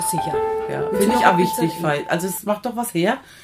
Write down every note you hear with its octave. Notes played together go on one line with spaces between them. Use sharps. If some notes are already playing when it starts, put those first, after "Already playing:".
Already playing: A5
G5
A4
A4
B4
A5